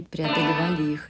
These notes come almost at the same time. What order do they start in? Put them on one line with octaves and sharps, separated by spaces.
A3 D4 B3